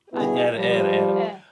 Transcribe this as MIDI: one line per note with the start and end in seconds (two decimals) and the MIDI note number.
0.13 0.45 43
0.13 0.45 47
0.13 0.45 59
0.13 0.45 64
0.13 0.45 68
0.56 1.25 53
0.56 1.25 55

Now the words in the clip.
Ah, Era, era, era. É.